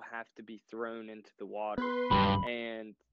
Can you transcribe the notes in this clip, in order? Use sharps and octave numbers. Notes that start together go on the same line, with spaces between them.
B3 B4 C6
D#1 C#2 G2 F#3 B5